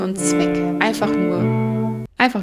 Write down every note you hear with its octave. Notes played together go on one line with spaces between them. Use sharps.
G3
D3 F3
D3 A3
B2 A3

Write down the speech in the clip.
und Zweck. Einfach nur, einfach